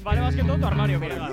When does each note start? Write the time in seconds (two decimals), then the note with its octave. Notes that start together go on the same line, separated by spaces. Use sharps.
0.11 E2 C#3
0.41 E2 C#3
0.71 C#2 C#3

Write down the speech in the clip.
Vale pero- más que todo tu armario, Pero colega.